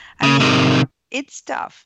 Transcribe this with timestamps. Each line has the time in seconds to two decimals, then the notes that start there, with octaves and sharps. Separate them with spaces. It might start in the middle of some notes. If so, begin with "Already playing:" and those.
0.23 C#3
0.40 C3 D#3